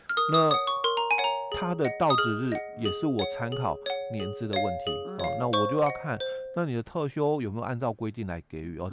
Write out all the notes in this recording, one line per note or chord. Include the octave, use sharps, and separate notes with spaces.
F6
A#4 D#6
D#6
C#5 F#5 D#6
C#6
A#4 C6
A#5
G#5
C#5 F#5
A#5
G#4
D#5 F#5
D#6
G#4 F6
D#5 F#5
G#4
C#5 F#5
G#4
C#5 F#5
G#4
C#5 F5
G#4
C#5 F5
C5 C#6
D#5 F#5
C5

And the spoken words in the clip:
那他的到职日也是我参考年资的问题哦。那我就要看，那你的特休有没有按照规定来给予哦？